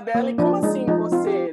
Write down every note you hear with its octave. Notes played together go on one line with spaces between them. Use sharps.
A#3
F3 D4
G#3 D#4
F3 D#4
C4 F4
G4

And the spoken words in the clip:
dela, e como assim você?